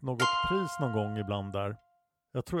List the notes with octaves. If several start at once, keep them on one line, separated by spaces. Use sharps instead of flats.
F5 C6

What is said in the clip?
något pris någon gång ibland där. Jag tror